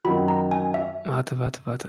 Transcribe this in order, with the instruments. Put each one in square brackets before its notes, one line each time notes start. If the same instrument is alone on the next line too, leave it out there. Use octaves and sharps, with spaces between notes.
[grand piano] F#2 D#3 F#3 [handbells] B5
[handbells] A#5
G#5
E5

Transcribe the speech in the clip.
Warte, warte, warte.